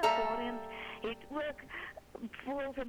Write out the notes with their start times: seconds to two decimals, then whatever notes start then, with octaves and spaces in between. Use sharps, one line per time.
0.03 G3 A#3 A4 E5 A#5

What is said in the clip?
aquariums het ook voels en